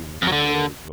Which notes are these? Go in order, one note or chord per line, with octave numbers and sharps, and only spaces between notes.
F2
F#3
D3